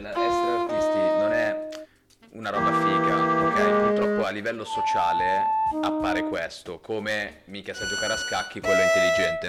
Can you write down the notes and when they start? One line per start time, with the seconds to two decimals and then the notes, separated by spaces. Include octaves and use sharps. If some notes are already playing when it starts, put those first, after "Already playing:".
0.15 F4
0.70 D#4
2.55 E3 A#3 G4
3.53 G#3
4.67 A5
5.73 D#4
7.78 F#6
8.66 E5